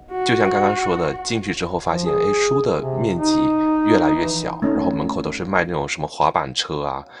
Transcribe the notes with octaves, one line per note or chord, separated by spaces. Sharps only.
F#4
F3
G#4
C3
D#4
E3
A3 C#4 D#4